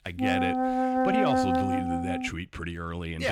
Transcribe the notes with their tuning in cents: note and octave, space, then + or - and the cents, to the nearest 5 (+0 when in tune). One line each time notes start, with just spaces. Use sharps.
C4 -30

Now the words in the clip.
I get it, but he also deleted that tweet pretty early, and Yeah.